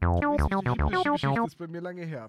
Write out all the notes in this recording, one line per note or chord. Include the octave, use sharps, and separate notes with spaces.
F2
D4
D2
G3
B2
D2
F#4
D4
C#3
A#3